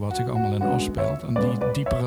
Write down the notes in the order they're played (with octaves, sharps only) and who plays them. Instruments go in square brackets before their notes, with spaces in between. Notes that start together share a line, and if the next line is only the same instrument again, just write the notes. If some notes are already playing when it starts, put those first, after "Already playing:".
[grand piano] F#4
F#4
F#2 D3 G#3 B3 F#4
C#5 E5
C#3 G#3 B3 B4 D5
B4 D5
C#5 E5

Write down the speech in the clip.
wat zich allemaal in afspeelt. En die diepere